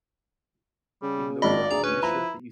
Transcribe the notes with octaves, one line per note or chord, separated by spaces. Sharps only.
C#3 G3
G#1 D5 D#5 B5
D2 G#4 A#5
C#4 B4
F3 E4 A#5